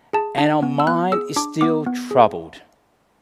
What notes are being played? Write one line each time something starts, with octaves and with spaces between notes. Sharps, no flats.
G#4 A5
D4
B3
E6
B3 F#6
G#4 E6
D4 D6
B3 D6
B3
G#4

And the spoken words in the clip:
and our mind is still troubled.